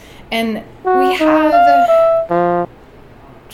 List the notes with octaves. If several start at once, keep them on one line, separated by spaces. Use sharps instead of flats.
F#4
D#4
F5
E5
F3